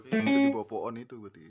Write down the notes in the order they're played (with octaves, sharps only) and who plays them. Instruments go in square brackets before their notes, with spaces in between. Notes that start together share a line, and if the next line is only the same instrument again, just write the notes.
[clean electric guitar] A3
A2
C#4